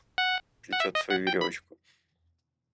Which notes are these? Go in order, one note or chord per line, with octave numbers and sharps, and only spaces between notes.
F#5
F#5
E5
D#5
F#5
G5
B5